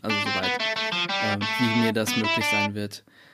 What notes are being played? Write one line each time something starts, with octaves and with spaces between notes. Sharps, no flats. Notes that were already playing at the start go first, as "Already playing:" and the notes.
D4
C4
B3
A3
A3
F3
G3
A3
B3
E4
D4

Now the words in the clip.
Also soweit, ähm, wie mir das möglich sein wird.